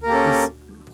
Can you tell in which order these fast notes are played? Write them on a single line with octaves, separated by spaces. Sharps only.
A#4 A#3 G4 A4 C#4